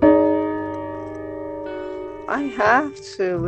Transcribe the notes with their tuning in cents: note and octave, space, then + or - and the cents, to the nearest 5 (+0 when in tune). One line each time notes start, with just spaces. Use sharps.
D#4 +0 G#4 +0 D5 -45